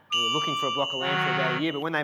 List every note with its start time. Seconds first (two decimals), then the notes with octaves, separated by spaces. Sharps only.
0.12 D6 F7 F#7
1.02 D#3 F#3 F#4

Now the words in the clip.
We were looking for a block of land for about a year, but when they